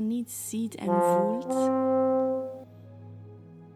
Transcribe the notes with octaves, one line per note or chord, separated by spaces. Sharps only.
F3
C4